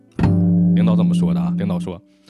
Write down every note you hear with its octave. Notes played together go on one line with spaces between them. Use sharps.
G2 F3